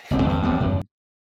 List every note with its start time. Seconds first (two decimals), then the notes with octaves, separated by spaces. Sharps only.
0.11 G1 C2 C4
0.22 E2
0.43 D#2 G3 B3 C4
0.60 F#2